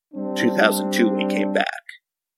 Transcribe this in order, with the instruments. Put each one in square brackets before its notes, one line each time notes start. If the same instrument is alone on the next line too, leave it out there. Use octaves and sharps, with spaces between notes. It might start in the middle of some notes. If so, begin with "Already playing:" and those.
[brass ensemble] G3 C4 D4